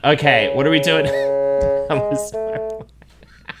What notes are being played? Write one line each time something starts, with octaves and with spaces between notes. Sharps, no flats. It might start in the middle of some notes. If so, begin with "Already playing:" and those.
C#3
G#3
A3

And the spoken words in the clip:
Okay, what are we doing? I'm sorry.